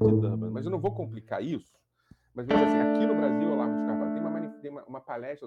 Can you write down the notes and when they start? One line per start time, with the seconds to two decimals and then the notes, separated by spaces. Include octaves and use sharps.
0.01 A2
2.51 A3 D4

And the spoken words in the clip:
de Durban, mas eu não vou complicar isso, mas vou dizer assim, aqui no Brasil, Olavo de Carvalho, tem uma, tem uma, uma palestra